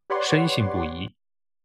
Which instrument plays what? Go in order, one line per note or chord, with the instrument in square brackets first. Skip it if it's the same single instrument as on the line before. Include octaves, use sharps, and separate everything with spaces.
[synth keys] G4 B4 C#5 D5 F#5 C6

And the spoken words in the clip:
深信不疑。